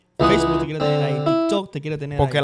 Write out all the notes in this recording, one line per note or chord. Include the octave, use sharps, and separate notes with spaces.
C#2 E3 G#3 G#4 F#5 D#6
D3 C4
E4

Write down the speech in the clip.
Facebook te quiere tener ahí. TikTok te quiere tener Porque ahí.